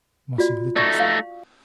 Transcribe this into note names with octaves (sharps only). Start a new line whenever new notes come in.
F4 F#4 D5
A3 D#4 D5 C#6
F5